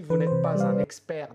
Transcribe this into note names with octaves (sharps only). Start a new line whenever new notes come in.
E3 B4
B4
C5
C3
D5
G3
F5